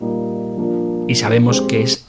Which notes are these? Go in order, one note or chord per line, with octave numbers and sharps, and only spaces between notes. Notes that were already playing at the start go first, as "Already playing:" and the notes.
Already playing: A#2 G3 A#3 D#4 G4
F3 A#3 D4
G#3 C4 G4 C5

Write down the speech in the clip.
y sabemos que es